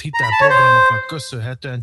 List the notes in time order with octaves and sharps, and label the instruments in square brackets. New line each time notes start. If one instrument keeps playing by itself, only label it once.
[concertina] A#5
B5
A5
C#5
C5